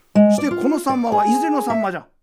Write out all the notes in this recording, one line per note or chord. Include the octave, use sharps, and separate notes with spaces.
G#3
D5
F4
D5
G#4
E5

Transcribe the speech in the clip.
してこのサンマはいずれのサンマじゃ。